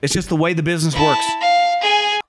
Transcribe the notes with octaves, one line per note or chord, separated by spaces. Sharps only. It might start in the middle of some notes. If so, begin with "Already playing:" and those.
E4 A5
F5
G#4 G#5